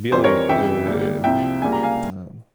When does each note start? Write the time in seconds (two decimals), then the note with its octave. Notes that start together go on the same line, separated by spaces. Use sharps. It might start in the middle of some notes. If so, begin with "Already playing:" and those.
0.11 F2 E3 G3 C5
0.24 A#4 C#5
0.49 F2 C#3 E3 E5 G5
0.87 G#2 G3 A#3
1.24 C2 C3 F3 E5 G5
1.62 C#2 C#3 G3 A#3 G#5
1.72 A#5
1.83 F5 G#5